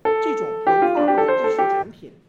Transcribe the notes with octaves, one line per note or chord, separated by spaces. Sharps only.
A4
G4
F4
D4
G4
A4
C5
A4
G4